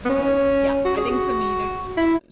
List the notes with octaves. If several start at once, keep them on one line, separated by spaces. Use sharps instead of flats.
B3
C#4
F#4
G#4
F#4
E4